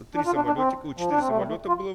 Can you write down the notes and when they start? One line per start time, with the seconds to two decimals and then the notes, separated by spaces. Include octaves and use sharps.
0.15 D4
0.26 F4
0.36 D4
0.47 D4
0.57 C4
0.98 F3
1.10 D4
1.20 C4
1.29 A3
1.38 G3
1.48 A3
1.68 F4